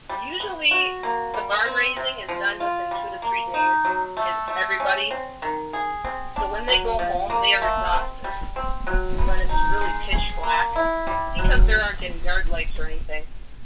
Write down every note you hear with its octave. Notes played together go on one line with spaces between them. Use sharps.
G3
B3
F#4
A#3
G3
C4
C3
F3
F4
G3
A#3
D#4
F#3
A3
A3
C#4
C4
D#3
G#4
C4
D4
F#3
F3
A#3
A3
C4
G3
C4
F#3
B3
D#4
G#3
G#4
A#3
E4
G3
F#3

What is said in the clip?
usually the barn raising is done within two to three days, and it's everybody. So when they go home, they are exhausted, but it's really pitch black because there aren't any yard lights or anything.